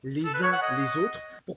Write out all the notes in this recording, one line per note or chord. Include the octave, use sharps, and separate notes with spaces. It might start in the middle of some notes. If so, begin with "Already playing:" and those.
A4
B4
C#5
F#5
D#5